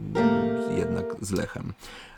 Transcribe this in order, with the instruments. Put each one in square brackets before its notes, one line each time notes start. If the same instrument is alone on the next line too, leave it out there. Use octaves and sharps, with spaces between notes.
[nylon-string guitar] A3 A#3 G4 A#4